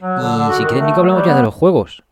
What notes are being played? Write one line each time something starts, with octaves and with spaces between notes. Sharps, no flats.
F#3
D3
D3
F#4
D#3
A3
F#3
G3
B3